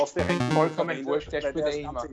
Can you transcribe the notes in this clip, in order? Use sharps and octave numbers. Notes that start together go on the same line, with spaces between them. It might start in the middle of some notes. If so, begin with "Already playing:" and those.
F2
F3
B2
D#3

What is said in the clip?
was der Ranking Vollkommen wurscht, der spielt der das ganze immer.